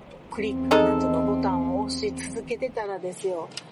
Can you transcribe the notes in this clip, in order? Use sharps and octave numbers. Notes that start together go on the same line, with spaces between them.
E2 C4
G#3 D#4 A4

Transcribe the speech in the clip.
クリック、なんていうの、ボタンを押し続けてたらですよ、